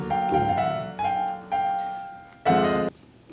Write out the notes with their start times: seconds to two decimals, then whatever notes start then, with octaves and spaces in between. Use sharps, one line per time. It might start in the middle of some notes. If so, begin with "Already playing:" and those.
Already playing: D3 F#3 A#3
0.10 F5 G5
0.34 F5 G5
0.49 F5
0.57 E5 F#5
0.99 G#5
1.04 F5 G5
1.52 F5 G5
2.45 D3 F3 G#3 C4 E5 F#5
2.63 D#5 F5